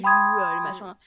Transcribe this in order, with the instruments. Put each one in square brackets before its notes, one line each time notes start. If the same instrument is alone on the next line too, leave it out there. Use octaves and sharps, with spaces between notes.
[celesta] G5 B5 C6 D#6 G#6